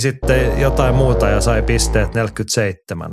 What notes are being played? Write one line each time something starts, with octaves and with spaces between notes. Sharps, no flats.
A1 F#2 A#2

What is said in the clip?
sitten jotain muuta ja sai pisteet 47,